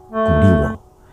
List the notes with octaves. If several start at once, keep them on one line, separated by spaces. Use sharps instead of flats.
A3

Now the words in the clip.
鼓励我，